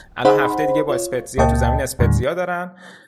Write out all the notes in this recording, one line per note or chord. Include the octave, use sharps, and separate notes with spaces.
D#4 G#4 C5 F#5 B5
F4 C#5
C#2 A#2 A#3 D#5 G5 A5
D#2 A2 D3 G3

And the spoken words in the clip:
الان هفته دیگه با اسپتزیا تو زمین اسپتزیا دارن.